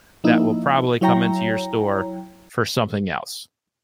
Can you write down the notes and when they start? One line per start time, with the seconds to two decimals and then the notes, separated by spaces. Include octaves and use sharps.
0.24 F3 A#3 D#4 E4
1.01 F#3 E4 C#5 G5 A#5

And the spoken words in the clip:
that will probably come into your store for something else.